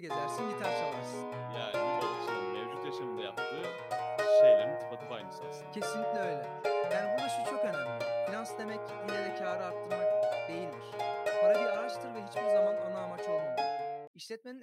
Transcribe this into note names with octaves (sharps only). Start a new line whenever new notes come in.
B2 F4 G#4
G#3
B3
B2
A#3 D4
G#3
B2 B3 D#4
G#3
B2
G#3
A#2 D4 F4
F#3
F4 G#4
A#2
F#4 A#4
F#3
A#2
F#3
A#2
F#3
G#3 F#4 A#4
F3
B4 D#5
A#2
D#5 F#5
A#2
G#3 D#5 F#5
F3
A#2
A#2
D3
F#3
D3
F#3
D3 D5 F5
F#3
D3
F#3
G#3 D5 F5
F3
D#5 F#5
A#2
F5 G#5
A#2
G#3 D#5 F#5
F3
D5 F5
A#2
D5 F5
A#2
A#2 D#5 F#5
G#3
A#2
G#3
A#2 D#5 F#5
G#3
A#2
G#3
A#2 D#5 F#5
G#3
F#5
A#2 D5 F5
G#3
A#2
G#3
F5 G#5
A#2
D#5 F#5
G#3
G#3 D5 F5
F3
A#2
A#2
G#3 D#5 F#5
F3
A#2
A#2
G#3 D#5 F#5
F3
D3 F5 G#5
D3